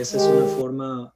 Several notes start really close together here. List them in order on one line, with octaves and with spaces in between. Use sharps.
G#3 G4 D#3